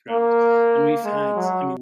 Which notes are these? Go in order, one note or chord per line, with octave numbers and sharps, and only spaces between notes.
A#3
G#3
F#3